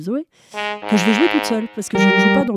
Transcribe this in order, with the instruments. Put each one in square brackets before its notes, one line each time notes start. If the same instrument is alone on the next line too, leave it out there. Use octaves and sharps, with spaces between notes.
[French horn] G#3
G#2
[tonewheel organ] G3 [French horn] A#4